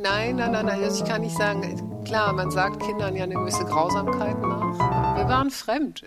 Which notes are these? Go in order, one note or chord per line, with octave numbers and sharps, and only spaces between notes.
B1
F#3
G3 F5
G3 E5
A3 C#5
E3 D#5
E3
G2 B5
F3
A2
G#2
G#2
D#2 C6
D3 C#6
G#3 C6
G#3 B5
G#1
E3
G#2 C#6
G#2 C6
D3 C6
F#2 B5
B3 C6
A2
F3 C#6
F3 C6
C2 B5
A5
C2
A5
E1 F#5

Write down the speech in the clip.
Nein, nein, nein, nein. Also ich kann nicht sagen, klar, man sagt Kindern ja eine gewisse Grausamkeit nach. Und wir waren fremd.